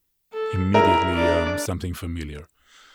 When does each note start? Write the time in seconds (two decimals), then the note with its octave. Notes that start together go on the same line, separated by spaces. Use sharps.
0.33 A4
0.74 E4 G#4 A#4 E5
1.14 D4 D5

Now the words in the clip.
immediately um, something familiar.